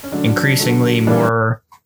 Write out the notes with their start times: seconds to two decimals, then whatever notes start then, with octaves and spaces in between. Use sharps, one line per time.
0.04 C#4
0.12 D3 F#3 A3 D4
0.60 D3 F#3 A3
1.07 A2 E3 G3 D4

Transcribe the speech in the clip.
increasingly more